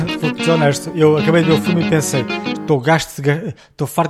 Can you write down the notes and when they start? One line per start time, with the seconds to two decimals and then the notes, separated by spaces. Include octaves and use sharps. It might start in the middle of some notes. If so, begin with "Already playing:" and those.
Already playing: F#3 D4 F4
0.08 A#3 D#4
0.23 B3 D4
0.39 A#3 D4
0.56 D4
0.71 F#3
0.88 D4
1.03 G#2
1.19 G#2 G#3
1.35 D4
1.43 F#3
1.51 G#2 G#3
1.66 F#3 G#3
1.82 G#2 G#3
1.98 F#3
2.14 G#3 D#4
2.30 F4 G#4
2.46 D#3 B3